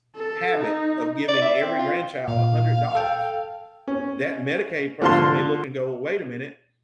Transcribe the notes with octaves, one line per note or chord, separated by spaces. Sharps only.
A4
D#4
D5
E5
C4
F4
A#2 F5
A4 G5
C#4
D3 F3 F5 A5 C6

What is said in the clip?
habit of giving every grandchild a hundred dollars. That Medicaid person may look and go, well, wait a minute,